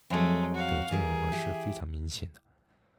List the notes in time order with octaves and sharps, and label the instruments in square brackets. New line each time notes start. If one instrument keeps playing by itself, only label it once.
[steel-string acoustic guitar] F2 F#3 [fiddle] G#3 A3
[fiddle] F#4 F5
[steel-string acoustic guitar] E3 G3 A#4 [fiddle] G#4
[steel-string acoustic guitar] E4 G4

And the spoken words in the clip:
的作用的话是非常明显的。